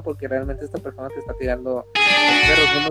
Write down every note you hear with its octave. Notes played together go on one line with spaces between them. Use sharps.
G#4
D4
D4
F#4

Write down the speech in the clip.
porque realmente esta persona te está tirando los perros, no me